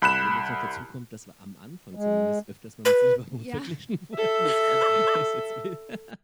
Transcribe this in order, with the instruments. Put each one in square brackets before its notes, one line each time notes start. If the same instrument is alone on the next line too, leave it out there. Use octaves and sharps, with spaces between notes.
[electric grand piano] C2 B5 F#6 E7
[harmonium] G#3
[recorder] B4
[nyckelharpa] A4 E5